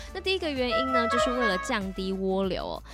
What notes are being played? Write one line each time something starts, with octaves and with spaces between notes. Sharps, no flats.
E5
E5
C#5
D#5
C#5